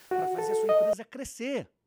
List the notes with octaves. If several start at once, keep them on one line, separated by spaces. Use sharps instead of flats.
F#4
A4
D#5